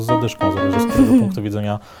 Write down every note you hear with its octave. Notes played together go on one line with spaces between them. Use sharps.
D#4
D#4
C#4
A#3
C#4